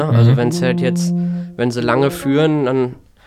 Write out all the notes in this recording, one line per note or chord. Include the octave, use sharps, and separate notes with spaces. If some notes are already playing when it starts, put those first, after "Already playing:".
Already playing: D#3
D#3
F3
D#3
D#3
F3
C#4